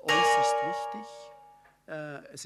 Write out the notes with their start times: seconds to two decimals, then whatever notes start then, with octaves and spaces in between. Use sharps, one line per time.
0.09 A#4 C#5 D5 G#5